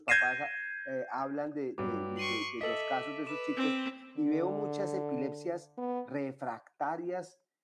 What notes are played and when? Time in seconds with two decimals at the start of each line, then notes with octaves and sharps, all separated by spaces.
0.08 G6 G#6 A#6 C7 D#7 E7
1.78 G2 F#3 D6
2.17 C6 C#6 D7 D#7 F#7
2.61 A4 D#5 E5 B6 F#7
3.27 B4 D6 E7
3.57 C4
4.16 D3
5.77 B3